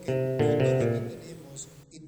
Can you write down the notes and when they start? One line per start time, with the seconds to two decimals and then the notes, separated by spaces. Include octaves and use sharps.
0.08 C3
0.39 A#2 D3
0.60 C3
0.81 A#2